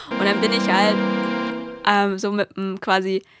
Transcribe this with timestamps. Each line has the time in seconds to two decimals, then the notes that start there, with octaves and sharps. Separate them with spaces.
0.11 E3 G3 A#3 C4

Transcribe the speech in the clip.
Und dann bin ich halt ähm, so mit dem quasi